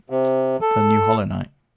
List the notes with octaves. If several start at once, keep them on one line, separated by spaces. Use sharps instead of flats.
C3
A4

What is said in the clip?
the new Hollow Knight.